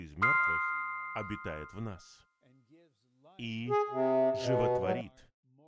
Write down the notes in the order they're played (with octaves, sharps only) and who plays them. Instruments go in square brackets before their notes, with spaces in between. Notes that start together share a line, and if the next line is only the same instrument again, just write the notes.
[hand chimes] C6 D#6 F6 C7
[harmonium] G#4
C3
B2
F#3